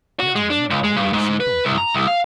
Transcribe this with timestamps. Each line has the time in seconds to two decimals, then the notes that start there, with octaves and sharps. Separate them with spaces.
0.20 F#4
0.35 G#3
0.50 D4
0.70 C#2
0.84 G#3
0.97 G2
1.13 G#2
1.40 B4
1.65 C2
1.78 A#5
1.94 C2
2.08 F5